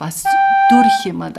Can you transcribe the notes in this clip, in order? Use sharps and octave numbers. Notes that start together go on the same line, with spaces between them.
G5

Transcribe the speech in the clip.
was durch jemand